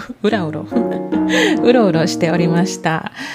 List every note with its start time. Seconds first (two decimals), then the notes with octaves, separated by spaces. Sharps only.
0.30 G#2
0.71 D#3 F#3 C#4 F4
1.12 F#2 D#4
1.54 F3 A#3 F4
1.94 A#2
2.36 F#3 A#3